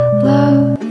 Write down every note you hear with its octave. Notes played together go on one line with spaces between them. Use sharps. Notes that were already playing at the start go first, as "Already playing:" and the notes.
Already playing: B2 D5
G#3
B2
C#4